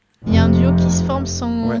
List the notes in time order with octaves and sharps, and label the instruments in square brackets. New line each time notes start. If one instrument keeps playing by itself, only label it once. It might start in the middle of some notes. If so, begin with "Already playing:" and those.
[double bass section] F1 F2 C3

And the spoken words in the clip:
il y a un duo qui se forme sans, Ouais.